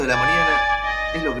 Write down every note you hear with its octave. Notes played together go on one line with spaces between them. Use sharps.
D5 G#5
D#5